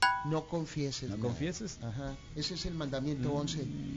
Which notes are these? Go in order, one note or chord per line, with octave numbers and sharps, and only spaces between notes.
G5 B5 F#6 G#6